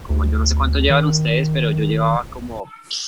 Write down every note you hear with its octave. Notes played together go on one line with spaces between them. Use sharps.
D2
D#3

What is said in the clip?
Como yo no sé cuánto llevan ustedes, pero yo llevaba como